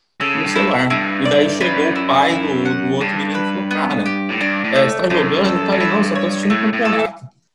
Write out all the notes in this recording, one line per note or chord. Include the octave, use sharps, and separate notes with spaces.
C#3 A4
G2
E4
G2 E4
D5
F#2 B4
E4
E4
F#5
G2 D4
B4
B3
G4
A2
G2 D4
A2
A3
F#2 A3
A4
F#2
G2 E4
C#5
A2 A3
A2
A4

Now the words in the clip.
no celular. E daí chegou o pai do, do outro menino e falou: Cara, é, está jogando e tal? Ele, não, só estou assistindo o campeonato